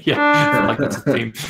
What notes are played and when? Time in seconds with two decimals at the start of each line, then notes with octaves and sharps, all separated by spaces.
0.15 D4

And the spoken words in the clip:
yeah, like that's a theme,